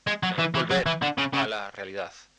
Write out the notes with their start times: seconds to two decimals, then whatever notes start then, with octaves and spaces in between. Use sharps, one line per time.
0.07 G#3
0.23 F#3
0.39 E3
0.55 E3
0.71 F#3
0.86 E3
1.02 D3
1.18 C#3
1.34 C#3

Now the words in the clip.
eh, volver a la realidad.